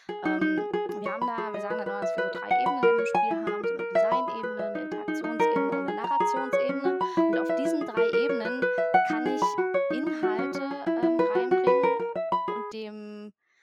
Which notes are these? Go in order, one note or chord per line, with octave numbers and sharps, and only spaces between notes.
G#4
D#4
D#4
G#4
G#4
G#4
C#5
B5
G#4
D#5
B4
B4
E5
B4
B4
F#5
B5
A#4
C#5
G#5
E4
G#4
A#4
A#4
E5
B5
G#4
B4
E5
D#4
G#4
D#4
D#4
A#4
C#4
C#4
G#4
A#5
G#4
B4
C#5
C#4
F#4
B5
E4
B4
E5
E4
G#4
A#4
A#4
C#5
B4
B4
E5
F#5
D#4
G#4
B5
F#4
C#5
D#4
D#4
F#4
C#4
C#4
G#4
E4
E4
B4
F#4
F#4
B4
A#4
A#4
E5
B5
G#4